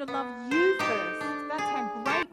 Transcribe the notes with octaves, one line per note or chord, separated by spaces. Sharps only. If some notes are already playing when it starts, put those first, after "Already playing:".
B3
C5
D#4 G4 A4
D4
G#4
G4 A4 C5 C#5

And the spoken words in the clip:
to love you first. That's how great